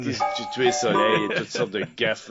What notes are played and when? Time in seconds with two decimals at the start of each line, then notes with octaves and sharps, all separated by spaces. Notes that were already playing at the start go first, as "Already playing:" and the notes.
0.20 D5 G5 G#5 D#6
0.66 D5 F#5
0.94 F4 F#4 D5 B5 D6